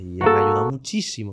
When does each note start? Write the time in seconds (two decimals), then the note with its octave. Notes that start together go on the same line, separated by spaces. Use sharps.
0.21 F#4
0.23 A#3
0.26 A4